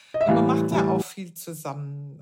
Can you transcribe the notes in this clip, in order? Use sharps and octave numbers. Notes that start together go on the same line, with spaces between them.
D#5
E5
A2 E3 G3 F5
A2 E3 G3